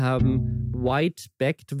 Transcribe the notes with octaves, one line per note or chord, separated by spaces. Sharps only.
B1 G2 B2 A3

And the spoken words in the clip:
haben White-Backed